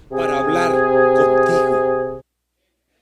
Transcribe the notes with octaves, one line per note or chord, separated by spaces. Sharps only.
C3 G#4